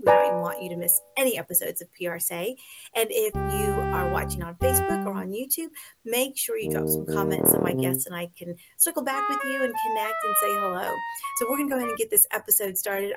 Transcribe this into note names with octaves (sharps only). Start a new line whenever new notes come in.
B4 D5 G#5 A#5
C#2 G4
F2 G4
G3
D#2
D#2
D#1
C3
G#4
C#5
A5
E5
D#5
A#5
C#6
D5